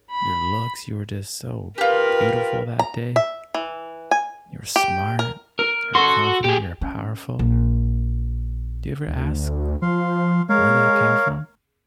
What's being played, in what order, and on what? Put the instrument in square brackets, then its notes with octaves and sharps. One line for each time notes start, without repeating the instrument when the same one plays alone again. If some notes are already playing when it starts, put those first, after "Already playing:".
[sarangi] B5
[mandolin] F4 G4 [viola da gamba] A#4 B4
[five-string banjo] A#5
E5
E3
G#5
G4
A#4
[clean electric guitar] A#4
[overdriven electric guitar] F#4 [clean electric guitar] A4 C6
[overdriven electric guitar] G4 G#4
[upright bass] C#4
A#1
[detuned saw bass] D2
[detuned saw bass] F3 [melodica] F5 C6
[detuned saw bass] G#3 [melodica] A#4 C#5 F5